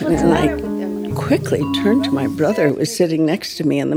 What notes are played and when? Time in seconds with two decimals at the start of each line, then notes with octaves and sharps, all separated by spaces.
0.13 B1 D#3 G#3 A#4
0.34 D2 G#3 D4 G#4
0.64 G#3 D4
1.10 G2 C3 D#3
1.61 G2 C#4 B5
2.49 B4 E5 B5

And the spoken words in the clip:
What's and the matter I with them? And I quickly turned to my brother, who was sitting next to me in the